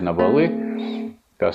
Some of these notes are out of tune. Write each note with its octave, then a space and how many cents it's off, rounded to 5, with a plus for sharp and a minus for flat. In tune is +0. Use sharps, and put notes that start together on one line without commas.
A3 +45 C4 +0 G#4 +0